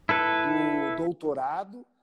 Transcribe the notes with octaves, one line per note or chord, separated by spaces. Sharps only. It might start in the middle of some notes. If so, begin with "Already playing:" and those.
E4 A4 B4